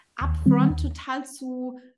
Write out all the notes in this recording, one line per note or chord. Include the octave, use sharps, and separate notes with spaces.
D#2
D#3 G3 C4
D#2